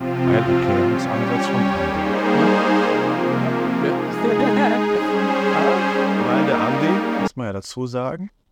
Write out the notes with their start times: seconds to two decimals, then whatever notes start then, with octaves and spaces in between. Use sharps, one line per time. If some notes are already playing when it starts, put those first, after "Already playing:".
Already playing: C3 F3 C4 F4
0.78 G3 C#4 G4 C#5
1.82 G3 A#3 D#4 G#4 C5
2.83 C3 F3 A#3
3.86 G#3 D#4 G#4
4.88 G3 C#4 G#4 C5
5.90 G3 A#3 D#4
6.93 G3 A#3 C#4 G#4 C#5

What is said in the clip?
ein Erklärungsansatz vom Andi. Wer? ah, Weil der Andi, muss man ja dazu sagen,